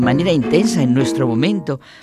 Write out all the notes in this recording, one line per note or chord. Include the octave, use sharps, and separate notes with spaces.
C2 F4
A3 A#3 F#4 G#4
G#3 A#3 E4